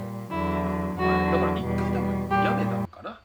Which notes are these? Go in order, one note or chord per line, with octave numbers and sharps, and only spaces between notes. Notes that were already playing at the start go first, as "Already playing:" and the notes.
Already playing: A#2 G3
E2 D3 F#3 E4
E2 D3 F#3 F#4
E2 B2 G3
A#2 G3 G4